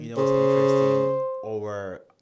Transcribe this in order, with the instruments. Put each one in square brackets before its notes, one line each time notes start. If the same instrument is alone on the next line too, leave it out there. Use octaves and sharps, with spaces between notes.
[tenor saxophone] C#3 [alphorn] C5